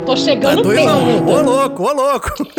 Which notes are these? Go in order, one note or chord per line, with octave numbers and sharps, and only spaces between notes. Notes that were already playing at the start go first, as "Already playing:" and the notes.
Already playing: E3 F#3
C#3
C#3
B2
D#3
E3
B3
C#4